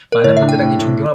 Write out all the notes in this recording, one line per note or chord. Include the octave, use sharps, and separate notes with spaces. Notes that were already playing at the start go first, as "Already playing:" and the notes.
A#4
A2 C#5
E5
D4
G5
A2
A2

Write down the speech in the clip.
많은 분들에게 존경을